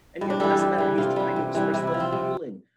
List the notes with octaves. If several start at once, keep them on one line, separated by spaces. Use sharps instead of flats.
G2
D4
E3 G3 A4
G4
G2
E3 G3
C3 F4
E3 G3
C3
E3 G3
C3 E4
E4
F3
C4
C3